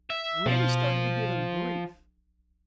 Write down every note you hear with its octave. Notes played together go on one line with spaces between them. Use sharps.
E5
B2 F3